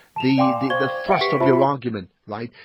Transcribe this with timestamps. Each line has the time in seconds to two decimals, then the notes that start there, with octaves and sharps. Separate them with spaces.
0.16 A5 E7 F7
0.38 D5 F5 G5 G#5 C6 D6
0.70 C5 F5 C#6 G#6 G7
1.08 E5 F#5 G5 C#7 D7
1.21 G4 B4 C#6 B6 C7
1.40 F4 C5 E5 A5 B5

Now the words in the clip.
the, the, the thrust of your argument, right?